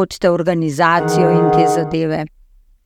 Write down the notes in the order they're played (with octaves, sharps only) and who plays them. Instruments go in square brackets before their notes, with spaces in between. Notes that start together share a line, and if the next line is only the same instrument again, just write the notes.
[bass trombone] D#3 [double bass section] E3 [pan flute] G#4 [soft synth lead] F#5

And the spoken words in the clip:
hočete organizacijo in te zadeve.